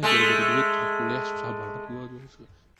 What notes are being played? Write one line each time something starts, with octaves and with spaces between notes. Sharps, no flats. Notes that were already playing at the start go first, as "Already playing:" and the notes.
G#3 A3